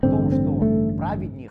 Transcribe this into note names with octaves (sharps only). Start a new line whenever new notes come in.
A1 G2 D3 C4
C4
A3